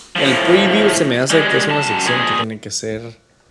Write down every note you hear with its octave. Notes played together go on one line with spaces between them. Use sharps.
A2 F3
G3 G#3
F#2 A5
A#2 G#4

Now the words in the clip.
el preview se me hace que es una sección que tiene que ser